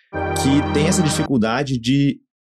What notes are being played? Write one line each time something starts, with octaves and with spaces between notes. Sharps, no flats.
F2 D#3 G3 G5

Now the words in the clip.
que tem essa dificuldade de,